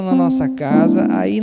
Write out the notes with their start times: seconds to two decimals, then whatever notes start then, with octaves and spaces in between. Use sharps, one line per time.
0.11 C4
0.70 G#3 A#3 C4 D4 E4